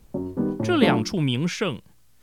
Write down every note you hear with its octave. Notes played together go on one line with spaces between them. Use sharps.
F#2
D#3 G3 B3
A2
F#3 A3 D4 F4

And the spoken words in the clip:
这两处名胜，